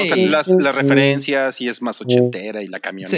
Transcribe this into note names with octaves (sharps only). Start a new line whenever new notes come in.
F#3
F#3
C#3
B2